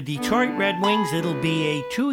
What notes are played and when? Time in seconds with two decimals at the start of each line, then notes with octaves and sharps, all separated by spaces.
0.17 D3 B3
0.54 A5
0.84 G#4 B5
1.17 C#2 B4